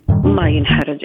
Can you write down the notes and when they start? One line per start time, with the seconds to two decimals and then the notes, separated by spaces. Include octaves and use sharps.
0.08 F#2 A2 D#3 G3
0.23 F2 B2 D4
0.41 F2 A2 C3
0.68 F#1 D#3 A#3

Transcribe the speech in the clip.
ما ينحرج.